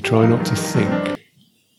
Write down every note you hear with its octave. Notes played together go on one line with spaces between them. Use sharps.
G4
F4
G2 D#4
D#3
D#3
G2
C4
D4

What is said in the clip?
try not to think